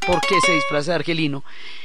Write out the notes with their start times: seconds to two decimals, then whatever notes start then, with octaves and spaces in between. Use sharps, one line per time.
0.02 G4
0.12 G#5
0.23 C#5
0.33 C6
0.43 C#5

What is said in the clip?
por qué se disfraza de argelino,